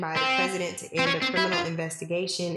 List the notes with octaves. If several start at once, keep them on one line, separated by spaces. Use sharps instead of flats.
C4
C4
C#4
C4
E4
F4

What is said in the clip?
by the president to end a criminal investigation